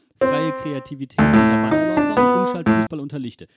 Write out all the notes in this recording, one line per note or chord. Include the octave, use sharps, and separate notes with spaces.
C4
D2
A2
D#4
D4
B3
A2